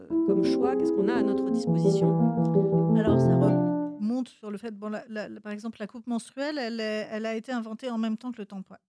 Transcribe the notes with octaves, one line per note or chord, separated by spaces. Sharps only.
E4
G3
C4
G#4
E4
G3
C4
G#4
A#3
E3
G3
E3
A#3
E3
G3
E3
A3
C3
F3
D4